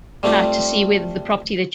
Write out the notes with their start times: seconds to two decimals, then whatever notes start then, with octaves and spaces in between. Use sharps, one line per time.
0.23 G3 A3 C4 F4 G4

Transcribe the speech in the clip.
uh, to see whether the property that